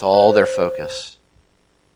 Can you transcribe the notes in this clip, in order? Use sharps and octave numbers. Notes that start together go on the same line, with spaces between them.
C5
C#5
C5